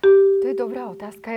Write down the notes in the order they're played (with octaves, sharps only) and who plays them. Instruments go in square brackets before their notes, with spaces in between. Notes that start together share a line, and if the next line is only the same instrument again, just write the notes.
[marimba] G4